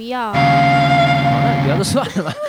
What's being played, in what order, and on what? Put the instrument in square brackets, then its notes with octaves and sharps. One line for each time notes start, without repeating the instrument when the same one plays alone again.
[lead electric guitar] D#2 C#3 [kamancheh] F5